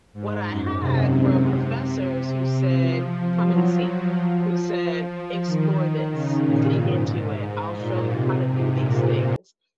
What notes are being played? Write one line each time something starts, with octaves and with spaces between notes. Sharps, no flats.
G#2
F#2
C3
C3
F3
F#3
F3
D#3
C#3
A#2
G#2
G#2
A#2
C3
G#2
A#2